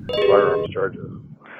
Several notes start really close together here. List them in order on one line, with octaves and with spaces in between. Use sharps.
B4 D#5 G#4 G4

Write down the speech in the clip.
firearms charges.